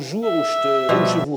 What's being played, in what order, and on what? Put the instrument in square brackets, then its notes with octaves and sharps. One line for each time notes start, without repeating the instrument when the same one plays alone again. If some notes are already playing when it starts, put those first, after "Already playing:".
[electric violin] E5
[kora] B2 F3 G3